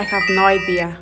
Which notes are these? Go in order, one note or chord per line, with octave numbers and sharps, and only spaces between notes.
A#6
D7
B6
D#6
E7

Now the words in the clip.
have no idea